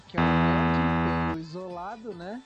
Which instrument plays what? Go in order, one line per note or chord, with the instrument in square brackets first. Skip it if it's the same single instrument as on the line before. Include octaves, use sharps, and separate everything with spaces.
[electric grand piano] E2